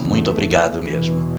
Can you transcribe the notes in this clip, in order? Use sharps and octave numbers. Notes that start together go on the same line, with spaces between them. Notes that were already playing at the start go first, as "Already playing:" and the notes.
Already playing: E2 C#3
E3 A3
E2 B2 E3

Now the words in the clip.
Muito obrigado mesmo.